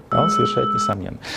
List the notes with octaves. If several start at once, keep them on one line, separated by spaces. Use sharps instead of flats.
G#3 E6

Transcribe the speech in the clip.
А он совершает несомненно.